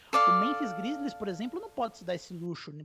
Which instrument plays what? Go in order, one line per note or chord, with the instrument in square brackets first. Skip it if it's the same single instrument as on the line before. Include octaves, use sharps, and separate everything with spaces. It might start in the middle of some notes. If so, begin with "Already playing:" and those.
[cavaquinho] A4 D5 F5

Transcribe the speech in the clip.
O Memphis Grizzlies, por exemplo, não pode se dar esse luxo, né?